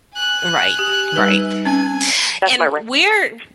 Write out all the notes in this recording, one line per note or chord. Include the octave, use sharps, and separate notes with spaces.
G#5 F#6
G4
G3 D#4 B4
C4 C#4 G#5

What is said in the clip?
Right, right. That's and my we're